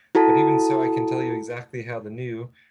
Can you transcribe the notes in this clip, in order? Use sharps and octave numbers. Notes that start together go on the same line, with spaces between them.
E4 F#4 A4 A5